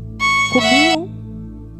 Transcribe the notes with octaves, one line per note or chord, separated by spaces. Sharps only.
C#6
E5 F#5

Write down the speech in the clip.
Comiam,